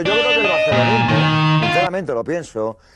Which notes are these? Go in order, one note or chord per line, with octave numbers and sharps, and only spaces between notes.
D4
D#5
A#2
D#3
F4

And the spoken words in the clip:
Yo creo que el barcelonismo, sinceramente lo pienso,